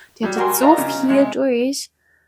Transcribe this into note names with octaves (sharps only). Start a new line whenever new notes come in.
F#3 G3
F#4 G4 A#4 G#5 C6
D5 D#5 F5 A#5
C#3
C3 G#3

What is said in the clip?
Die hat jetzt so viel durch.